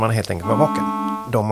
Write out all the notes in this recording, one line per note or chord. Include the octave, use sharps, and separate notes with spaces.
G#3 A3 C#4 D4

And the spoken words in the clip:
man helt enkelt vara vaken. De